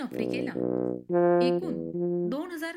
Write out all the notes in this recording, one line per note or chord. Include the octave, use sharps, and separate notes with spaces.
B1
B1
F3
E2
F3